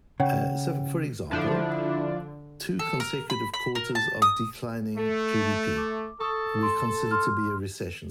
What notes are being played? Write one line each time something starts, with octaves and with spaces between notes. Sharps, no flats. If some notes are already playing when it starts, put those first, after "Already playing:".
C#3 C#5 F#5 G5
D3 F3 D4 E4
A4
A#4
B5
B5
A#4
A5
D#6
A3
D6
A4 C#6 D#6
C6
C6 F6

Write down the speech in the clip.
Uh, so, for example, two consecutive quarters of declining GDP, we consider to be a recession.